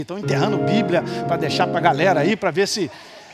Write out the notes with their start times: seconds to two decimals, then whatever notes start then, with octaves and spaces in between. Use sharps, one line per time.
0.23 C#3
0.48 G#3 D#4 A#4 F5
0.73 F#3
0.98 A#3 F4
1.23 C#3
1.49 G#3 C4 F4
1.74 C#3
1.99 G#3 C#4 F4